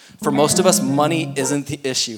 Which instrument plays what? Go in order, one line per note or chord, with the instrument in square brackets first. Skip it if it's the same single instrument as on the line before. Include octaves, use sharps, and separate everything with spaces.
[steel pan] G#3 A#3 A4
[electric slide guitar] C4 E5 F#5
[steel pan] F3 F#3 F4 [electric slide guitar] G#3
[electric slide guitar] C#3
[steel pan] A4 A#4 C5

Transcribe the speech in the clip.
For most of us, money isn't the issue.